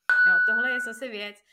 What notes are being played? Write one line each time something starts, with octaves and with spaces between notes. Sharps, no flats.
F#6